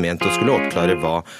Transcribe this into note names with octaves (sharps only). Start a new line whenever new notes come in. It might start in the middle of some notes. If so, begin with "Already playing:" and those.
F3 F4 G#4
G#3 C#4
F3